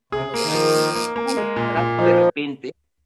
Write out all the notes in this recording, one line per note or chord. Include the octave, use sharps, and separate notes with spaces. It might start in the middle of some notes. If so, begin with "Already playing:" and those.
C3 G#4
A#3
D#3
F3
A#3
A#3
A#3
G#3
A#2
A#2
F3 D#4